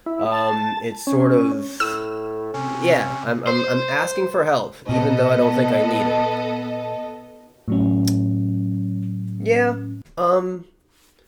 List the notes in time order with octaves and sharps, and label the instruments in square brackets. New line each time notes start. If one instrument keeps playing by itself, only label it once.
[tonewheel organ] E4
A5
C#4
[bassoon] A2 [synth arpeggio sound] E6
[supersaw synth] C3 [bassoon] C#4
[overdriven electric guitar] C5
[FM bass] A#2 [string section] B3 A4 D#5
[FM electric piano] A2 F#3 C#4